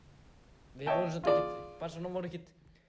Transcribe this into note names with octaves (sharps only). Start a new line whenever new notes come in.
C#5 D#5 E5 G5 A5
F4 G#4 D5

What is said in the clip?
við vorum svolítið ekkit, Barcelona voru ekkit,